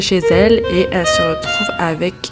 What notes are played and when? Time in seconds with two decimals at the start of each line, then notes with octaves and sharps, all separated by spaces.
0.22 A#4
0.64 C5
1.05 D#5
1.46 F5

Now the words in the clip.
chez elle et elle se retrouve avec